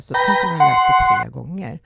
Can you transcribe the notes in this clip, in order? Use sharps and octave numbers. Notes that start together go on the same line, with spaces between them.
B4 G5 A#5
F#5 C6